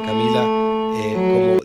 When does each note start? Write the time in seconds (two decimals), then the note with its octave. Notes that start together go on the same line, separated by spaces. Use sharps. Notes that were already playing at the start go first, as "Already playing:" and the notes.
Already playing: A3
1.14 F#3